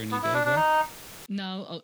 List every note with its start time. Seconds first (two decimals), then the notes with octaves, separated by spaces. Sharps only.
0.11 B3
0.23 E4
0.34 D4
0.45 D4
0.56 D#4